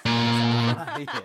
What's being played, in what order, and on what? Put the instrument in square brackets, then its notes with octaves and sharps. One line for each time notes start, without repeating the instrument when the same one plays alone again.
[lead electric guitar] A#2